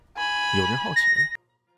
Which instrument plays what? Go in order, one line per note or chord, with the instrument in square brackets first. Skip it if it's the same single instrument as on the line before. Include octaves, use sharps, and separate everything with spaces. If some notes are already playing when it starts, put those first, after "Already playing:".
[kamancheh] G#5 B5
[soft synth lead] A#6